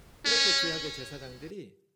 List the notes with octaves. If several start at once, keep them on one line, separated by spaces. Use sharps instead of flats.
C#4